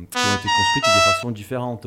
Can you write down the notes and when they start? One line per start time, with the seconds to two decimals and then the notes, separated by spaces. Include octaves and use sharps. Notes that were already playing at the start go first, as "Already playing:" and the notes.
0.15 B3
0.47 A#5
0.83 E5